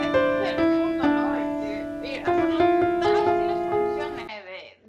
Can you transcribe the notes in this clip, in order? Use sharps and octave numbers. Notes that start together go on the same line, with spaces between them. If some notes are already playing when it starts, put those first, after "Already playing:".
Already playing: D4 E4 D5
C5
E4
D4
F4
E4
F4
F4
G#4
F4
G#4